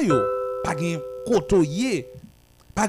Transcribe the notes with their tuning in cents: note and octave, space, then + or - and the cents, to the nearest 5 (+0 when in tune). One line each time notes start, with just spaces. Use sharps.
G4 +0 B4 +40 E6 +0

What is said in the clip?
yo, pas gen kotoye, pas